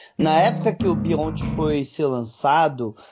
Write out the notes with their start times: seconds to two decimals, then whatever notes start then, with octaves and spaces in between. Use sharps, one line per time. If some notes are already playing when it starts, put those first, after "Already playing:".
0.20 D#3 F#3
0.80 C#2 G#2 A#3
1.22 G#1
1.40 G1 C2 D#3 A3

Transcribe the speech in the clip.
Na época que o Beyond foi ser lançado,